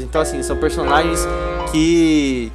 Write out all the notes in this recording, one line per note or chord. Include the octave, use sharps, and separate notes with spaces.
F4 G#4 D5 E5 F#5
C#2
D3 D#3 F3 B4 B5
G#1
B5